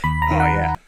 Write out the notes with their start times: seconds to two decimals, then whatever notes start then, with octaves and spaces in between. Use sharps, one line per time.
0.04 D#2 B5
0.22 A#5
0.31 D#3
0.40 F#5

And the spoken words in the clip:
oh yeah.